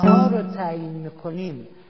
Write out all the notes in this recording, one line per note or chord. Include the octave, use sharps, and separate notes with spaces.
F#3 G#3 E6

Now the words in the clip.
ها رو تعیین می‌کنیم